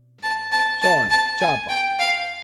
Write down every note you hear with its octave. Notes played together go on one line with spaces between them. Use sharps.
A5
A5
A5
A5
G#5
G5
F5